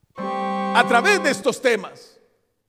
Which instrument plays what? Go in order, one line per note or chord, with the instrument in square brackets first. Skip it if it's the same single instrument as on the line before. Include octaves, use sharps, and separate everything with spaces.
[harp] G3 A3 C4 [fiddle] G4 C#6 [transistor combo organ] C5